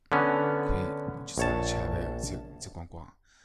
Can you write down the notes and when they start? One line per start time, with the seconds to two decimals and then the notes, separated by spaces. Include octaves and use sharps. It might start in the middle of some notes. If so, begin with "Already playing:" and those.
0.12 D3 B3 C#4
1.38 A#1 C#5 A5